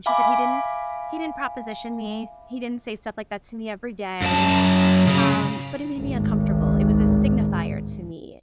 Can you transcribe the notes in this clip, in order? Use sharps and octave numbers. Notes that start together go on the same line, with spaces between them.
E5 F5 G#5 B5 D6
F#2 A5
C#3
G#1 C#2 A2